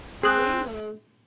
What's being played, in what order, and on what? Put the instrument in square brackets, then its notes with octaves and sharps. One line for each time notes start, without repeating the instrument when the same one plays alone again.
[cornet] C4 [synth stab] G#4 F#6